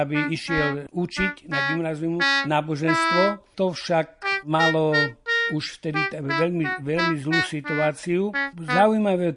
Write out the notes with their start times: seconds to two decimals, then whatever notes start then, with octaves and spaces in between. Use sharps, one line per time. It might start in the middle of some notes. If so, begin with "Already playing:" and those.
0.15 D4
0.49 C#4
1.18 D4
1.52 C#4
2.20 C#4
2.88 E4
4.25 G4
4.59 A#4
4.93 A#4
5.28 A#4
5.95 G4
6.29 E4
6.64 F#4
6.98 E4
7.32 F#4
7.66 D4
8.34 C#4
8.69 B3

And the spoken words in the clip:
aby išiel učiť na gymnázium náboženstvo. To však malo už vtedy veľmi, veľmi zlú situáciu. Zaujímavé